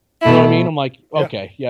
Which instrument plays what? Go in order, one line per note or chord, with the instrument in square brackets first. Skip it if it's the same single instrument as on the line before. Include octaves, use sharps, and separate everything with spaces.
[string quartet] B2 A3 E4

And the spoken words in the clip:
You know what I mean? I'm like, okay, yeah.